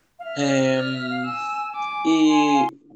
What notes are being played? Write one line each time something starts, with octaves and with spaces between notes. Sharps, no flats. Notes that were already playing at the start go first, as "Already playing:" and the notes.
F5
E5 F6
D5
E5
D5 F6
E5
F5
G#5 E6
D6
G#5 C6
G#5
F5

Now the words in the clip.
Em, y